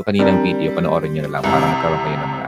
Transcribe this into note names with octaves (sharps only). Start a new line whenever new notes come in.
G3 C4 D4 A#4
C2 C3